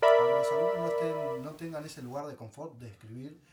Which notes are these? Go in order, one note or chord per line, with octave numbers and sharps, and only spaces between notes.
A#4 D5 E5 B5